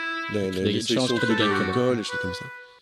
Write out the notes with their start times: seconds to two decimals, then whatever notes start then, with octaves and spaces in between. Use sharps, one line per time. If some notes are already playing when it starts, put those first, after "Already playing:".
Already playing: E4
1.07 C5
1.19 B4
1.30 A4
1.41 G4
1.51 F#4
2.10 B4